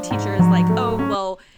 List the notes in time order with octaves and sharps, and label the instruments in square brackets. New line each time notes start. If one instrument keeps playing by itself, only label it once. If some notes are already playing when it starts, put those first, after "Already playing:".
Already playing: [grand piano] F3 D4
G#2
[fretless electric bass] F3 [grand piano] F#3
[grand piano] A3
C#4